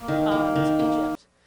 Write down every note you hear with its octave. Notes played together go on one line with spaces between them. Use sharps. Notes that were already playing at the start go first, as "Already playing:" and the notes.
Already playing: A#3
D#3
A#3
D#3
A#3